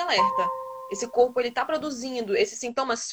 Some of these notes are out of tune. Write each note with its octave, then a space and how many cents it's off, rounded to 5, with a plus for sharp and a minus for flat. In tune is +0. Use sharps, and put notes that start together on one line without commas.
C5 +0 A#5 -15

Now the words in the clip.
alerta. Esse corpo ele está produzindo esses sintomas